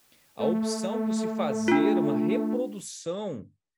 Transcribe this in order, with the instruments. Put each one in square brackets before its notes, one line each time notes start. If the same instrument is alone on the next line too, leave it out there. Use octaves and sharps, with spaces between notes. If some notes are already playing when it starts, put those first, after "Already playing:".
[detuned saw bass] A3
[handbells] D4 F4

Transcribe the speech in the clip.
A opção por se fazer uma reprodução